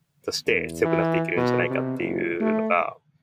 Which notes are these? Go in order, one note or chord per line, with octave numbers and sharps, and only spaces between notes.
E2
E3
B2
C3
F#1
A3